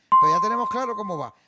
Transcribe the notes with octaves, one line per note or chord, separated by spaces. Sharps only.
C6